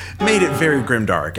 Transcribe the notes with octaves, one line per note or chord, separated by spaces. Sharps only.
G3 C#4 F#4 G#4 A4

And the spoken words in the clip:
made it very grimdark.